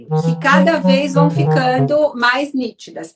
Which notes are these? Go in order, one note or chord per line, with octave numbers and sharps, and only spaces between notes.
D#3
E3
F#3
F#3
E3
C#3
D#3
C#3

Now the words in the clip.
que cada vez vão ficando mais nítidas.